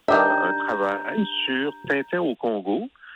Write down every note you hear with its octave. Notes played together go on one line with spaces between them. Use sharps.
D#3 D4 G4 E5 A#5 G6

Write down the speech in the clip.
un travail sur Tintin au Congo,